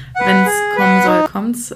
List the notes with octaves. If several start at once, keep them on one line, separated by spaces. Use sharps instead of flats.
B4 F#5
G#4
B4 F#5
D#4